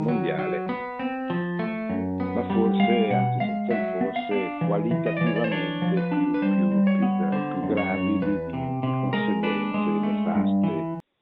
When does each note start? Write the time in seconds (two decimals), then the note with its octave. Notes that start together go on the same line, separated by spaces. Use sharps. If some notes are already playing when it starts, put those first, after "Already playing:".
Already playing: D#3
0.09 F#3
0.39 F#3
0.69 B3
0.99 C4
1.30 F3
1.59 A3
1.89 F#2
2.20 B3
2.50 G3
2.80 G#3 F5
3.10 B2 F#5
3.40 G#3 F5
3.71 F#3 E5
4.01 B3
4.16 F5
4.31 D4
4.61 E3
4.91 E3
5.06 D#5
5.17 E3 D5
5.27 C#5
5.36 D5
5.44 C5
5.51 D4 C#5
5.82 F3
5.97 B4
6.12 D4
6.34 B4
6.42 G3 C5
6.72 G3
6.87 C#5
7.02 B3
7.32 D3 C5
7.63 F#2
7.77 C#5
7.93 F#2
8.22 E2 B4
8.53 C3
8.83 C3
9.13 G#3 A#4
9.43 D4 B4
9.74 G#3
10.03 A3
10.34 G2
10.64 E3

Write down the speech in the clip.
mondiale, ma forse, anzi senza il forse, qualitativamente più, più, più, più gravi di, di, conseguenze nefaste